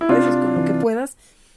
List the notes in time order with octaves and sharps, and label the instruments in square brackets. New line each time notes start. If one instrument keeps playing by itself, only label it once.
[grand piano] E4
[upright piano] C3 [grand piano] D4 F4
[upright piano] E3